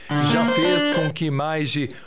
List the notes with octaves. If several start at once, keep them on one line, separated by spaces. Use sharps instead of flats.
D3
A#3
C5
D4
C5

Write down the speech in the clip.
já fez com que mais de